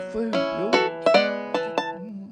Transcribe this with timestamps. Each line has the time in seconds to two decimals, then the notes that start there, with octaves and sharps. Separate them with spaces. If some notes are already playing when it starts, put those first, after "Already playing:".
Already playing: F#3
0.33 C#4 E4
0.73 E3 F#4 A4
1.06 E5
1.14 G#3 B3 D5 F#5
1.54 E3 A5
1.78 A5